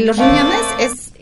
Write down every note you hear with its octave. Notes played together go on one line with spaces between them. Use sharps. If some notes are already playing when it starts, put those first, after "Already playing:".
A3 A#3 C4 D5 F5